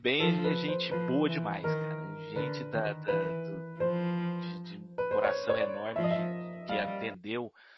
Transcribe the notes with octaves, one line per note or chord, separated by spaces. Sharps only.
F3 A4
B4
C5
F3 B4
E3
D#3 A#4
D3 B4
D#3
E3 B4
F3 C5
B4
C5
C#5
C#5
D5
F3 E5
D#5
E5
G3 F5